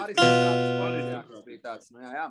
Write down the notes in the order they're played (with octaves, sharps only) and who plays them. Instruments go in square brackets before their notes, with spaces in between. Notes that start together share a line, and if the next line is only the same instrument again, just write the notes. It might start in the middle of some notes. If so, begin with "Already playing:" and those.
[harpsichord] B2 F4